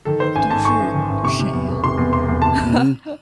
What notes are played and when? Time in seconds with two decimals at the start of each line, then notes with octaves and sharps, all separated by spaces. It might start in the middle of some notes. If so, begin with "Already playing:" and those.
0.05 D#3 A4
0.20 D#3 C5
0.36 A1 G#5
0.50 G#2 A5
0.64 G#2 C#6
0.80 A1
0.94 D#3
1.09 A1
1.24 C3 C#6
1.39 C3
1.53 E2
1.68 E1
1.84 C3 C6
1.97 E2
2.13 E1 C6
2.28 E2
2.42 C3 A5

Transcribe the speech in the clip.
都是谁呀？嗯，